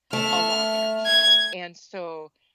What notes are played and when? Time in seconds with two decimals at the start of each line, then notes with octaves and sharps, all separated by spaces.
0.13 A3 F6
1.06 G#6